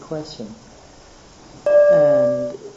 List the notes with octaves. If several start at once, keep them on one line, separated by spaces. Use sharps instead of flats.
D5